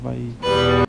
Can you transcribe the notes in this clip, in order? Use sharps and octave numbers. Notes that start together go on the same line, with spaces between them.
E2 B2 G3 B4